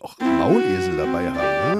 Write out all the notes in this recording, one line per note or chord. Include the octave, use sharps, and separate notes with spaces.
C4 E4
F#4
C4
G4 D5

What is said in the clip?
auch Maulesel dabei haben. wa?